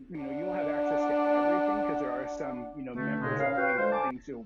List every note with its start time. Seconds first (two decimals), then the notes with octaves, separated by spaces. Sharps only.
0.21 D4 F#5
2.96 B2 D3 A3
3.22 D#2 A#2 C#3 G#3
3.39 C#3 A#4 F5
3.57 F4 F#4 B4 F5 G5
3.78 D3 G#3 C5
3.92 G#5 A5 D6